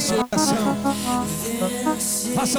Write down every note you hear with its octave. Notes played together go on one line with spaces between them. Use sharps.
F#3
B3
D#4
C#4
C#4
C#4
B3
F#3
D#4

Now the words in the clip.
sua oração. Faça